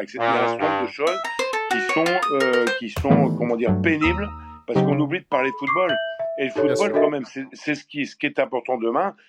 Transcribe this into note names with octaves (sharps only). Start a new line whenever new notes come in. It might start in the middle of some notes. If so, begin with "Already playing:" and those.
A#2
G2
E5
A#5
C5
A4
F#4
C#5
F4
D#6
A#4
A#4
C5
A2 D#3 E3 G3 A3 B3
G2 F#3 A3
D#2 A#5 D#6 E6
C#3 F#3 C4 D#4 G4
C#3
B5
C#6 D6 C7
E5 G6 F#7
E5
D#4 G4 A4 C#5
D4 F#4 A4 A#4 D#5 E5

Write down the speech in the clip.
Etc. Il y a un certain nombre de choses qui sont, euh, qui sont, comment dire, pénibles parce qu'on oublie de parler de football. Et le football, quand même, c'est ce qui, ce qui est important demain.